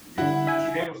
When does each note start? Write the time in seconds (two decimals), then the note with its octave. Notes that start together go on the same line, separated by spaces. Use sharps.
0.18 G2 D3 E4 F#5
0.47 E5 G#5